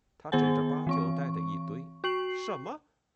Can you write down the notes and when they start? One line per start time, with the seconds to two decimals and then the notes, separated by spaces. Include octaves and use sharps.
0.32 D#3 B3 G#4 C5 F#5 G#5
0.87 E3 C4 C#6
2.04 F#4 C#6 C7 F#7